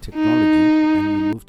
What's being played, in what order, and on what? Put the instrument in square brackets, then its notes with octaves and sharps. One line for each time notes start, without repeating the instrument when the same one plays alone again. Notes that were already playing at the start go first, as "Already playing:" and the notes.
[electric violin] D#4